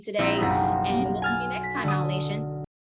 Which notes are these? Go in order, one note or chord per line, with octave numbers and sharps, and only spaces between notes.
A#1 C4 E4 E5 D#6 D#7
F#1 B1 G3 B3 G#4 D#6
G#5 F6 A6
B6
D3 D#6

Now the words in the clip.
today. And mm-hmm. we'll see you next time, Owl Nation.